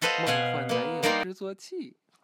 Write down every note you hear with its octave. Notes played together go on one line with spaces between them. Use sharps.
F#4 A4 B4 C5 D#5 F5
B2 F5 F#5 G#5
A#3 B3
G3 A#3 D#4 D5 A#5 C6